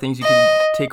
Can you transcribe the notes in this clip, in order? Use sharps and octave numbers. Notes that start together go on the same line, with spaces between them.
D#5